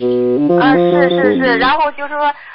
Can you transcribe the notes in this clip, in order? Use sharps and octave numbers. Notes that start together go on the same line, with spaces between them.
B2
D3
F3
D3
F3
F3
F3
G#2
F2
F#2